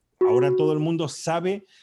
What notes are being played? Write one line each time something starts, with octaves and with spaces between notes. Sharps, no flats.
F#4